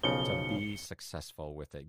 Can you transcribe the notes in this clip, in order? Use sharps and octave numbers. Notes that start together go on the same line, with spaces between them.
B1 C#3 F3 C#7 G7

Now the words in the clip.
to be successful with it.